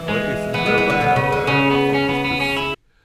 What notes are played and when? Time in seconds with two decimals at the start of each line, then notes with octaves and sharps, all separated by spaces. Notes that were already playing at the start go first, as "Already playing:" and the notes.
Already playing: E3
0.08 G#3
0.54 E3 B3
0.66 G#3
0.78 E3
0.90 D3
1.01 B2
1.16 C#3
1.32 D3
1.47 C#3 C#4
1.70 B3
1.94 C#4
2.09 B3
2.25 B3
2.40 C#4
2.57 E4